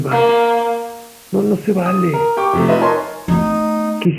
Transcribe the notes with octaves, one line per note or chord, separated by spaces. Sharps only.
A#3
D#6
A#4
G4 G5 C#6 D6
F2 C3 A3
D#4 F4 B4 D#5 E5
A#4 C#5 D#5 G#5 A5 C6
A3 B3 D#4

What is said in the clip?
vale. No, no se vale. Quiere